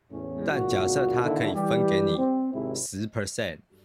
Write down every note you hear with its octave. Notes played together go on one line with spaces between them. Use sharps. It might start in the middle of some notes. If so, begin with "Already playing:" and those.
E2 A2 C#4
G#1 C#2 A#2 F#4
D3 D#3 A#3 E4 F#4 A4
E3 G3 G4
C4
G#1 C3 G#3 E4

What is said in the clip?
但假设他可以分给你。十 percent，